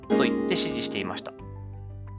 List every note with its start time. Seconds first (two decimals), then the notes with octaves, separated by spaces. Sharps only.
0.10 G#3 A#3 C#4 D#4 F4 G#4